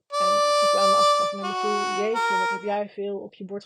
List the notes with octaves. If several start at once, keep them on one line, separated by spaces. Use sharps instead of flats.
D5
F#4
A#4